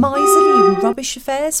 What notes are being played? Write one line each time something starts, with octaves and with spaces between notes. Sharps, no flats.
F#4 G4 D#6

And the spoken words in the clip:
miserly and rubbish affairs.